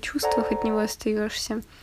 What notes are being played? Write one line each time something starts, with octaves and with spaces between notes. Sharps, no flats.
A4 C5 D5 F#5 G#5 A#5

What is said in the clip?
чувствах от него остаешься.